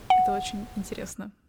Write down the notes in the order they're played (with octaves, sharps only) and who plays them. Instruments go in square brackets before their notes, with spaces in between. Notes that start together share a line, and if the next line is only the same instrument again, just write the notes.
[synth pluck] F#5